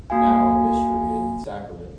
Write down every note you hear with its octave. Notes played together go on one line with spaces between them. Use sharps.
A#3 F#4 F5 G#5